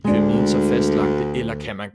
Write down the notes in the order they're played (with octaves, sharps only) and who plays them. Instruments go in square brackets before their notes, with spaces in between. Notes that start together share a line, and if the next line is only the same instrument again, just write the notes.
[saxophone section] D2 [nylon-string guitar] G#3 D4